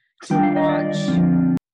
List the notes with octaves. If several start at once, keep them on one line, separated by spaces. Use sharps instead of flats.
D#3 G3 D4 F4 G5
F5
D#5
D5
D3 F3 C4 F4